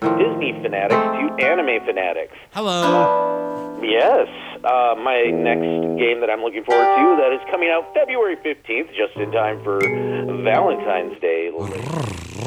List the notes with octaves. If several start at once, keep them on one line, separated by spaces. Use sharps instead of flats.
A2 D#3 F3
G#3 A3 C4 A4
F#4
F3 B3 D4 E4 F4
E2
G4 A#4 D5
A1
B2 G3 G#4 A4 C7 C#7
G3 G#3 F5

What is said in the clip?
Disney fanatics to anime fanatics. Hello. Yes, uh, my next game that I'm looking forward to that is coming out February 15th, just in time for Valentine's Day.